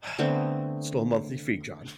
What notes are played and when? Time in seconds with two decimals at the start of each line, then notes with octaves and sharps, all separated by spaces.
0.19 D3 A3 B3 C4